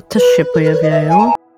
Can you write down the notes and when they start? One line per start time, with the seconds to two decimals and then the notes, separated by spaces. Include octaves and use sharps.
0.16 B4
0.53 A#4
0.63 B4
0.72 C#5
0.81 D#5
0.90 E5
1.09 G#5
1.18 A#5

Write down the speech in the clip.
też się pojawiają,